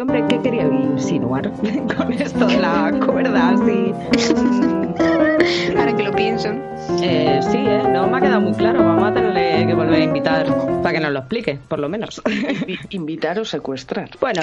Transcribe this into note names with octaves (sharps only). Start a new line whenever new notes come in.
D#3 D4
G3
D#3
C4
G3
D3
G3
F2
D3
F2
F2
F2
F2
F3 B3
G#3 C#4
G#3 D4
C4 C#4
F3 C4
C#4
B3
G#3
A#3
F3
C#3
E2
A#3
E2
B3
E2
E2 E4
F3
E2 E4
E2 D#4
D#2 F4
F3
C#3 G#4
D#2
F3 G4
D#2
D#2
D#2
F3 F4
C3 F4
F3 G4
G#3 G#4
C3 G#4
C3 G4
F3 F#4
G#3 F#4
A2
F3 F4
A2 E4
A3 F#4
F3 F#4
F3 G4
A2 F#4
F3 F4
E4
C4 D#4
C4 C#4
F3 C#4
C3 C#4
F3 F4